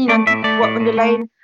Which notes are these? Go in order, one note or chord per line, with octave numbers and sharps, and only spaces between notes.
A3 D5
A2 E5
A3 D5
A2
A2
A3